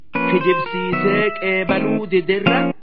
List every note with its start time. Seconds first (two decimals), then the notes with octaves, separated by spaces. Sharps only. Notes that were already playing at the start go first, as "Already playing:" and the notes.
0.15 F3 A#3 C#4 B4
0.41 C5
0.66 A#4
0.92 D#3 F#3 B3 E5
1.69 D#3 F#3 A3 C4
2.46 F3 A#3 C#4 F5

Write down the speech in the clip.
hijibsiisee qeebaluu didirra